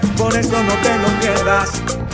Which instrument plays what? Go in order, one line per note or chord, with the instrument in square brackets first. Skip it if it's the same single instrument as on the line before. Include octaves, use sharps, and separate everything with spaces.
[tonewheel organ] A2
[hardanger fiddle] G4 [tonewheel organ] A4
[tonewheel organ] A#4 D5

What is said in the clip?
por eso no te lo pierdas,